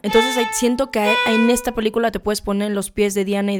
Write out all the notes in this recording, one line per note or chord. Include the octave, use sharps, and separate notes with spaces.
A4
B4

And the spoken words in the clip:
Entonces siento que en esta película te puedes poner en los pies de Diana y